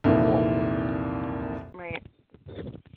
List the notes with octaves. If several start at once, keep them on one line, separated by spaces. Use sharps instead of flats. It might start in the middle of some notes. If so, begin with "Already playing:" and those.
C2 F2 A#2 D#3 E3